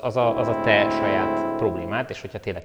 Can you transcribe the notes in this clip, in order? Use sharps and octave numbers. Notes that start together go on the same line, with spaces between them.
D2 A2 G#3 C4 E4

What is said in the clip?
az, a, az a te saját problémád, és hogyha tényleg